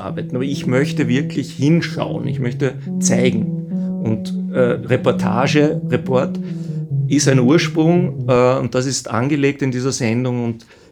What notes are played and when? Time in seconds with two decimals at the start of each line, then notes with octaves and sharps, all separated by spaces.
0.10 E3
0.31 F#3
0.52 E3
1.59 E3
1.69 E3
1.80 D#3
1.91 E3
2.01 D#3
2.23 C#3
2.86 F#3
3.24 F#3
3.28 E3
3.71 F#3
4.56 F#3
4.67 D#3
4.77 A#2
4.88 B2
4.99 F#3
5.41 D#3
5.62 E3
5.83 E3
6.04 F#3
6.26 F#3
6.47 E3
6.68 D#3
6.90 C#3
7.11 D#3
7.22 C#3
7.32 D#3
7.43 E3
7.53 D#3
7.74 E3
7.96 C#3
8.17 B2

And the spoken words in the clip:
arbeiten. Aber ich möchte wirklich hinschauen. Ich möchte zeigen. Und äh, Reportage, Report ist ein Ursprung äh, und das ist angelegt in dieser Sendung und